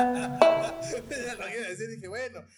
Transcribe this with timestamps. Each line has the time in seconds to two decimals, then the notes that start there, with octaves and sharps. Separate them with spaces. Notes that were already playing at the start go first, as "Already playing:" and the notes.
Already playing: B3
0.42 E4